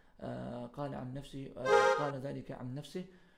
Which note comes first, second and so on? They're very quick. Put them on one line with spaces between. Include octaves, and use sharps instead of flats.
C5 G#4 A#4